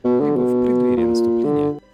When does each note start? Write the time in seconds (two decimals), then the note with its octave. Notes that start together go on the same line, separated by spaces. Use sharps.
0.05 B2
0.20 D3
0.36 B2
0.97 A#2
1.44 D3